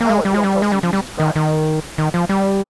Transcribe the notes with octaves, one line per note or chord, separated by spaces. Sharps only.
A#3
G#3
G3
G#3
G3
G#3
G3
F3
G3
D#3
D#3
D#3
F3
G3